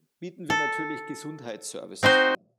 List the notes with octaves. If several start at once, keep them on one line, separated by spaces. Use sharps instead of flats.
A4
C4 D#4 F#4 C5